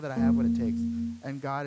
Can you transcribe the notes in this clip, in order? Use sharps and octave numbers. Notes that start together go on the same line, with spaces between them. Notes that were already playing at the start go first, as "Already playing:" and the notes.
F2 A#3